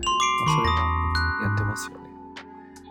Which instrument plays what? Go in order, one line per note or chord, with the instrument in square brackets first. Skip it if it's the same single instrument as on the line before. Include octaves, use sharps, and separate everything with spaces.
[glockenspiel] C6 F7
D6 C7 D7
[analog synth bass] D#3 [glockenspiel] A5 B5 C#6
[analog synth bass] E2 [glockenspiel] D#6 A#6
[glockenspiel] F#6
[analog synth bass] G#2